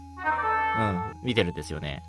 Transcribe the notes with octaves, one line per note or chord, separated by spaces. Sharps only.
F#4
D#4
C4
D5
A4